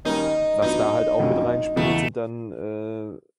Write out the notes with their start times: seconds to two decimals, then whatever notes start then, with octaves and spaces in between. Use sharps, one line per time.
0.05 D#3 G3 A#3 C#4 D#4
0.62 A#2 F#3 B3 D4 D#4
1.19 F2 D3 F#3 A3 C#4
1.76 E2 C#3 E3 A3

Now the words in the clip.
was da halt auch mit reinspielt, sind dann äh,